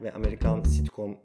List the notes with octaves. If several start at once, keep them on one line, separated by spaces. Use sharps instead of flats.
E4
D#3 E3
D2